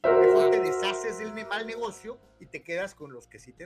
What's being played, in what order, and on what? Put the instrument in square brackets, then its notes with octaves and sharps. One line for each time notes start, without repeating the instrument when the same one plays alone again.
[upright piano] F#4 A#4 C5 E5